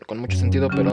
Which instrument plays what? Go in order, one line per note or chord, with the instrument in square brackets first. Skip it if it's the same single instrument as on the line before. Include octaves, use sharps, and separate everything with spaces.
[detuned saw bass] F#2
[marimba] C#3 F#3 C#4 G4